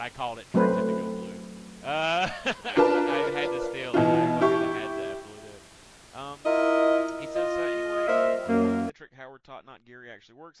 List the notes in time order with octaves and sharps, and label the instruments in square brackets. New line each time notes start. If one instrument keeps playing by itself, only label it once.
[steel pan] F#3 A3 C4 B4 C5
[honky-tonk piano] D4 F4 A#4 B4 A5
B2 E3 D#4 F4
E4 G4 C#6
[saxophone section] E4 F4 A#4 D#5
F4 D#5
A#3 A#4 C5 E5
F#2 A#3